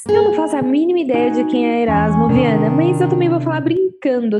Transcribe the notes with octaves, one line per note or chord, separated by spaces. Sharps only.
A#3 G#4
D#4 F#4 G#5
E2 C#4 G#5
C3 D#3 C#4 D4